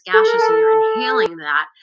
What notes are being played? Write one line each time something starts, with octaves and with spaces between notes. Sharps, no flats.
A4
A#4
A4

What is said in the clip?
gaseous and you're inhaling that